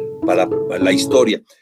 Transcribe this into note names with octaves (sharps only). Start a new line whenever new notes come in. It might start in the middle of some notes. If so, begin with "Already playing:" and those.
Already playing: A4
E4
A4
C#4
A4